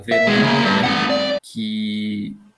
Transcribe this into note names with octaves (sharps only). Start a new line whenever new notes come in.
E5
B2 G#3
C#3 A#3
G2
C4 F#5
D5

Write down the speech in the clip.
Verônica, né? Que